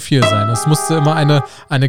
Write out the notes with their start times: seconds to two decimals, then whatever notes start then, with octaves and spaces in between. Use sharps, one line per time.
0.22 E5
0.53 G4 G#4